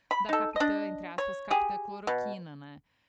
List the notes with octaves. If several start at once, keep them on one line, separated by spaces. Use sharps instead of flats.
B5
D#4 A4
D4 D#5
C#5
G4 G#4
B2